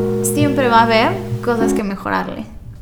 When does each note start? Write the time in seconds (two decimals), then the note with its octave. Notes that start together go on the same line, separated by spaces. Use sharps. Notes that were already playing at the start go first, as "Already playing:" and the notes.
Already playing: A#2 G#3 F#4 A#4
1.61 G#3 C#4 F#4